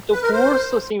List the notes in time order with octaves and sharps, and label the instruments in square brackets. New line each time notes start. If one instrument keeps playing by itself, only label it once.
[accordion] B4
A#4
C5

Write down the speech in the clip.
do teu curso, assim,